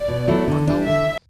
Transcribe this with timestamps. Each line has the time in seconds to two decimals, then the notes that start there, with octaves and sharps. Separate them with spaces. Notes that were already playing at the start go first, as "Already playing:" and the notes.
Already playing: D5
0.08 B2
0.28 F#3 A3 E4
0.48 D3
0.68 G3 D4
0.87 D3 E5